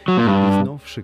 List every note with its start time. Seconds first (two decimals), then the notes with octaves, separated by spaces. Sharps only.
0.08 F#3
0.17 A#2
0.27 G2